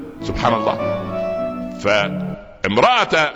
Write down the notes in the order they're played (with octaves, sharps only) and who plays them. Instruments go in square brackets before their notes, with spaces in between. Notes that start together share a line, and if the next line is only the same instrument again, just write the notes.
[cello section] G#2 E3 A3 C#4 E4
[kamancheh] C#5
[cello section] G#2 F#3 A3 C#4 F#4 [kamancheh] D5
[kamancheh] E5
[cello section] B2 F#3 B3 D4
F#2 D3 F#3